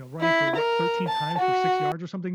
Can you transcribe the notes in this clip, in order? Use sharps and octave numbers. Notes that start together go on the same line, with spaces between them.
E4
A#4
A5
F#4